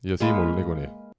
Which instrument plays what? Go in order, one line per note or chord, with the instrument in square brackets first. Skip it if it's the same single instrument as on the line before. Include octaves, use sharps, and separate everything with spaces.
[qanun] G#3 A#3 B4